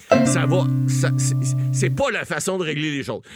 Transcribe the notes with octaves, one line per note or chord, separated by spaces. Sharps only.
C#3 A#3 C4 C5 E5
C3 D4